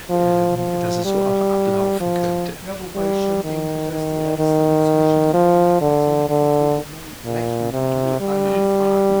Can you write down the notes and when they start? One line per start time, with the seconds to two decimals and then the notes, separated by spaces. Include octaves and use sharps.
0.10 F3
0.57 F3
1.05 G3
2.00 F3
2.95 G3
3.44 D#3
3.92 D#3
4.38 D#3
5.34 F3
5.81 D3
6.29 D3
7.25 A#2
7.73 C3
8.20 G3